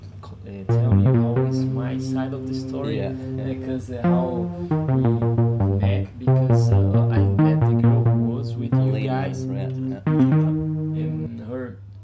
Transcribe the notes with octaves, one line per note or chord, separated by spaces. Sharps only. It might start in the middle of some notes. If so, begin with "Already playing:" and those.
A#2
G2
C3
A#2
C3
F3
D#3
C3
A#2
A#2
A#2
G2
G2
C3
A#2
G2
A#2
G2
D#3
A#2
A#2
A#2
C3
D#3
C3
D#3